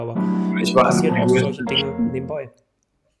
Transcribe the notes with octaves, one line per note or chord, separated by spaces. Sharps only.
F#3 G3 A3 B3 D4 E4
D#3 F#3 A#3 B3 F4 F#4
A#2 F#3 B3 B4 C5 A5
F2 A3 A#4 C#5 F5 A#5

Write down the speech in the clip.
Aber es passieren auch solche Dinge nebenbei.